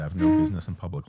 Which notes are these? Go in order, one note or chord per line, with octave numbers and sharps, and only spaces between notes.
D#4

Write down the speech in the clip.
have no business in public